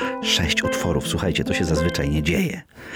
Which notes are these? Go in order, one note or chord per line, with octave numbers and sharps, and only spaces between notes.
C4 B4
A3
A3
C4 C5
A3
E3
A3
C4
E3
C5